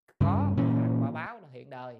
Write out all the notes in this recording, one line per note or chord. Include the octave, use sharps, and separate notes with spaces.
G2 C#3
A#2 E3 C#4